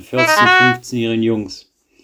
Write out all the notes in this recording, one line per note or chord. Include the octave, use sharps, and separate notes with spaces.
E4
D#4
G#3
F#4